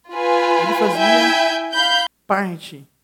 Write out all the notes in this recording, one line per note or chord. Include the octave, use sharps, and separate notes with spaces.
F4 B4 G#5
E4 E5 G5 G#5 G6 G#6
F5 B5 G6